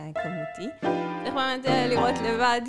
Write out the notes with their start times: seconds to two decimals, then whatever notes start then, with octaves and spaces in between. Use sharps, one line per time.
0.16 E5 F5 A6
0.82 F3 D4 D#4 F4 G4 B4
1.66 D3 A#3 C4 D4 F4 D5
1.95 F2 B3 G4 D5 A#5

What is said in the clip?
כמותי. צריך באמת אה, לראות לבד,